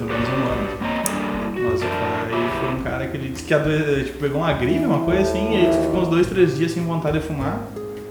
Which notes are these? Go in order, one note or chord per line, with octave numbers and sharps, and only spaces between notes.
G4 B4 C#5 D5
A#3 C4 C#5 D#5 A#5
G3 A#3 G#4 A4
F#4
A3 D4 A#4 C5
G4 G#4 B4 C#5 E5
E3
A2
D#2 E3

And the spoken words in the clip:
ou menos um ano. assim. Mas o pai foi um cara que ele disse que adoe- tipo, pegou uma gripe, uma coisa assim, e aí ficou uns dois, três dias sem vontade de fumar.